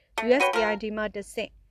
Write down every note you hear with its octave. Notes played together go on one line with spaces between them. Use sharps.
A3
F#4 B4 C#5 G5
F3 A#4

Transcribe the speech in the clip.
USAID မှတဆင့်